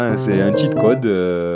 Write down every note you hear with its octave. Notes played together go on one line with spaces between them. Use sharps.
C3
D#3
C#5
D#3 C5
C3 E5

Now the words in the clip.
Hein. C'est un cheat code.